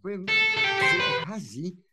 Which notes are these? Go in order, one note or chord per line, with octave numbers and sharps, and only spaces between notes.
A4
A4
G4
C5
B4